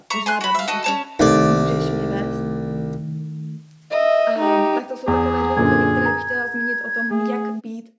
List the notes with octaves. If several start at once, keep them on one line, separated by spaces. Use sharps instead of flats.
E5 A#5 C#6
G#5 C6 F#6
F#4 B5
E5 F5
F#4 A4 D#5
C#4 C#5 A5
C2 D#3 A3 D5
D#5 E5
D#4 G4
E2 G#4
F#2 A#2 D3 G#6
A#5
A3 G#4